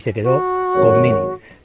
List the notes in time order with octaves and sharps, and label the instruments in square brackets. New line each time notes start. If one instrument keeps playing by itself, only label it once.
[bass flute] F#4
[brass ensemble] G#1 F#2 C#5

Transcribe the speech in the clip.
se quedó con Mini.